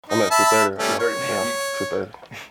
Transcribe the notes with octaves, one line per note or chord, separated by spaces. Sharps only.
D#4
E5 A5 B5
G3 A3 C#4
C#5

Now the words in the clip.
I'm at 230 right 230, man. Yeah, 230.